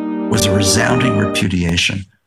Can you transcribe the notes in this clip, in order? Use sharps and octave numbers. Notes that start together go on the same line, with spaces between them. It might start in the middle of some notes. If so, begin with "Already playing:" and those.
Already playing: G3 A#3 D4 D#4
D5
D#5